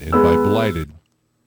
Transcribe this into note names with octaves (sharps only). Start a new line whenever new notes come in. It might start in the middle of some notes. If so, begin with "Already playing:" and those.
G#3 B3 E6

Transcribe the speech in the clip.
And by blighted,